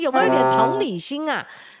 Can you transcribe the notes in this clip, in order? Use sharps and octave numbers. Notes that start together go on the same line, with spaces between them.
C4
F#3
C3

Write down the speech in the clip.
有没有点同理心啊？